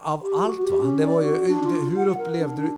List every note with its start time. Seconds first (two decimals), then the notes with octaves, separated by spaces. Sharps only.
0.23 G4
0.44 F#4
0.63 G4
0.82 C#4
1.05 D5
1.22 F#4
1.48 D4
1.64 F4
1.96 F#5
2.18 A#4
2.39 D4
2.57 D4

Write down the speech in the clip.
av allt va. Det var ju, det, hur upplevde du